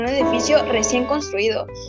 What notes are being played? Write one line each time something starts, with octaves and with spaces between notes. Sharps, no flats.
G#2 D3 A3 E4 C#5 B5